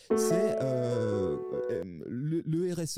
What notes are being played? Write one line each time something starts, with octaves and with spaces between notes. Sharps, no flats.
A3 F#4
E5
E5
F#4
B4
F#4
F#4
B4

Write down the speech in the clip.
c'est le, le, RSE.